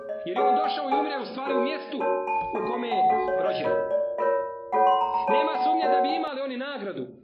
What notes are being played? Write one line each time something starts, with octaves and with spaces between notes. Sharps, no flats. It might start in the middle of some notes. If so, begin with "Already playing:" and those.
Already playing: G#4 C#5
D#5
D#4 G#4 B4 F#5
G5
D#4 G#4 B4 G#5
D4 F#4 A#4 C#5
D4 F#4 A#4 C#5 A5
A5
D4 F#4 A4 E5
E5
F5
F#5
D4 F#4 A4 F5
C#5
D#5
F4 A#4 C#5 D#5
D5
F4 A#4 C#5 E5
F4 A4 C#5 F#5
C6
A#5
A#5
F4 A4 C#5 A5
F#5
D#4 F#4 A#4 C#5 F#5
G5